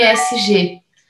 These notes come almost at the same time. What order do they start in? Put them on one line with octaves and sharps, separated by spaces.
G#6 A5 A#6 D6 F#5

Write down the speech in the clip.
ESG.